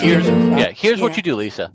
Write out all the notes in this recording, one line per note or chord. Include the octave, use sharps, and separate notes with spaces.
F3 A3
G2 A#3